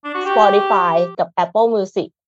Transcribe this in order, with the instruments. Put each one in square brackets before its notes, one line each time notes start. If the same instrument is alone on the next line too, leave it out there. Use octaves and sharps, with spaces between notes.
[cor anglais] D4
F#4
G4